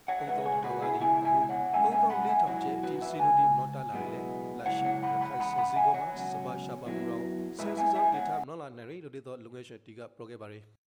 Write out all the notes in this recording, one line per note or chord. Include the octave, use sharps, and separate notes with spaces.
C#5 F#5
F#5
C#2 B2 G#3 B4 E5
G#4 C#5
F#4 B4
E4 G#4
C#2 B2 B3 E4 E5 G#5
E5 G#5
C#5 F#5
B1 B2 G#3 C#4 E5 G#5
E5 G#5
F#5 B5
E5 G#5
E2 B2 F#3 E4 C#5 F#5
F#4 B4
B4 E5
C#2 C#3 G#5
B1 B2 G#3 B3 E4
F#2 C#3 G#3 E4 C#5 F#5
C#5 F#5
F#5 B5
F#5 B5
C#2 C#3 E3 F#5 B5
F#5 B5
E5 G#5
C#5 F#5
C#2 B2 F#3 C#4
F#2 F#3 B3 E4
G#2 G#3 B3 E4 B4 E5
E5 G#5
E5 G#5
C#5 F#5